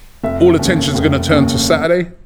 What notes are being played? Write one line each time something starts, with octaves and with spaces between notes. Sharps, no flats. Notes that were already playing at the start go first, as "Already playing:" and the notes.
F1 E5
D#2 C#3
F1
D#2 C#3